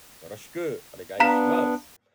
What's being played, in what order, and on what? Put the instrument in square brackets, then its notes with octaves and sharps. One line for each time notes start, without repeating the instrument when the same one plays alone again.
[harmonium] B3 D4 [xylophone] F5 A#5 B6